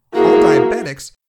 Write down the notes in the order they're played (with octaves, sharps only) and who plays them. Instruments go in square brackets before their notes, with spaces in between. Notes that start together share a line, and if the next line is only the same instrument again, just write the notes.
[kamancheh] A#3 [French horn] E4 [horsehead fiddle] F#4 [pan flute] G#4